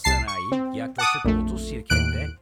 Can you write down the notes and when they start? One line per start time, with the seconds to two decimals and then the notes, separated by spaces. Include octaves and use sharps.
0.04 C2 A5 C7
0.28 C#6
0.52 C4
0.98 F#5 A5 D6 D#6
1.24 A#1 F2 A3
1.90 D#2 A2 F#6 D7